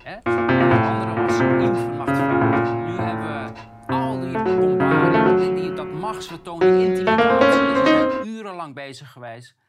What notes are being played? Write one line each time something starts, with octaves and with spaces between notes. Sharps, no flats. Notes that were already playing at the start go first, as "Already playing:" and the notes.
A#2
A#2
C3
A#2
A2
A#2
A#2
C3
A#2
A#2
C#3
C#3
A#2
A2
A#2
A2
C3
A3
F#3
F#3
C#3
D#3
F3
A3
F#3
F#3
A3
A#3
C4
C#4
C#4
C4
D#4
C4